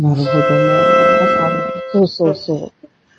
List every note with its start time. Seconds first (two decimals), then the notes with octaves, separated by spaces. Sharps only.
0.23 C5 E5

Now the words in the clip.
なるほどね。皆さん、そうそうそう。